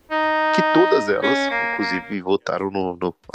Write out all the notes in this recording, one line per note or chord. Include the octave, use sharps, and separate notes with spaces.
D#4
C#4
A#3
A#3